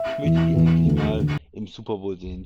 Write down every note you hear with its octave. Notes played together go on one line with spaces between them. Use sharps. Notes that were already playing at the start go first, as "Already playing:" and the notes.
Already playing: E5
E2 E3
E2 E3
D2 D3
D3